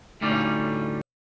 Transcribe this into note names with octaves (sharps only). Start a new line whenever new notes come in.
D2 A2 G3 C#4 D#4 D5